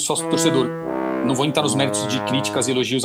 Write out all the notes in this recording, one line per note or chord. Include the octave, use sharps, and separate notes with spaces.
E3
C2
G#2